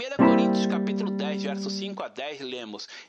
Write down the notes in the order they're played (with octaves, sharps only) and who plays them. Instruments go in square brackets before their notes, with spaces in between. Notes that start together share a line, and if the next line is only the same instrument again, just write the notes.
[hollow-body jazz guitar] G3 A#3 C4 E4 A5 B5